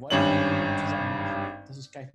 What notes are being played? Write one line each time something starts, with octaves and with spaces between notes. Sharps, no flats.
G#1 G2 C#4 F#7